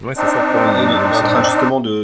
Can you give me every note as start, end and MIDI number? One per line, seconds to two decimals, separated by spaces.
0.17 1.69 60
0.17 1.69 62
0.17 1.69 63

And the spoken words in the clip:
Ouais, c'est ça le problème. il, est en train justement de,